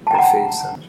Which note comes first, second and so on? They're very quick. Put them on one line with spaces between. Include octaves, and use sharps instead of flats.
A5 G5 A#5 F#5